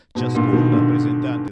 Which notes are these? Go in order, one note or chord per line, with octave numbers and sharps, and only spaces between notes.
G#2 B2
A#2 D3
B2 D#3
A#2 D3